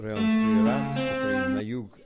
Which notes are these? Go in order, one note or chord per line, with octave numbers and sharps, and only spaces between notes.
A3
C#3
C4